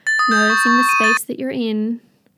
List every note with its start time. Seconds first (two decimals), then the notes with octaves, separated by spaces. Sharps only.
0.07 A6
0.19 D#6
0.31 G6
0.50 C#6
0.67 C#6
0.89 D#7
1.04 A6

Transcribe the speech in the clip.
noticing the space that you're in